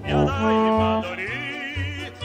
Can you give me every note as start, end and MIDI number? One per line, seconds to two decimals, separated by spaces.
0.02 0.25 38
0.37 0.98 57